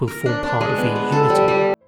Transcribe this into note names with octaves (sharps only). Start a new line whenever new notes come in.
A#4
D4
D4
G#3
B3
G#3
A4
G3
G3